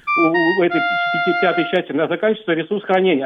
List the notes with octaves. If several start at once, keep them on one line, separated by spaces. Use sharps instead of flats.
D6
A#5
F5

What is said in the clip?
у этой пятой части заканчивается ресурс хранения.